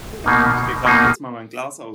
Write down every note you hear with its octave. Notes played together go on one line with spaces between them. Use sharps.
B2 A#3 D#4
B2 A#3 D#4